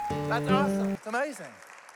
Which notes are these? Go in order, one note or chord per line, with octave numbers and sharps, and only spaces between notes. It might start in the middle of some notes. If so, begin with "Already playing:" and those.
Already playing: G#5
D3
G3